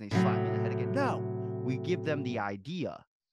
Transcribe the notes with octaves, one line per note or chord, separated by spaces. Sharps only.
A2 C3 F#3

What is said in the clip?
And they slap me in the head again. No. We give them the idea